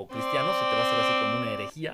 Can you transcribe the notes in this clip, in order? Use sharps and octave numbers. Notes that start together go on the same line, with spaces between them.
C4 D5